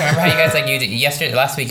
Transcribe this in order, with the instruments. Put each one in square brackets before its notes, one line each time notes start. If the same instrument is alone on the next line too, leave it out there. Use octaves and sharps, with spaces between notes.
[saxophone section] A4 B4 [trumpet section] D#5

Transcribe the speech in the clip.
Remember how you guys like you did- yesterday, last week?